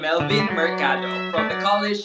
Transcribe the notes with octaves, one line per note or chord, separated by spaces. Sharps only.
D3 D5
D3
G3
F#3
E5
A3 D5
F#3